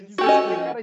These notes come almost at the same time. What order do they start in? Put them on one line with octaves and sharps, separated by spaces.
F#4 G4 A4 C#4 D#5